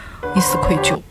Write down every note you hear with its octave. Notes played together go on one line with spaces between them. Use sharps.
D3 B4
C5
D3 C5
C#5
D4 G4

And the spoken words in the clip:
一丝愧疚。